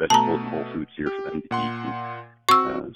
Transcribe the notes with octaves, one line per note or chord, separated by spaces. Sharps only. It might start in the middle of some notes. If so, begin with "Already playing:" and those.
B2 A3 A5 A#5
G4
A#2 F#5 C6
C4 F#4 C#6 E6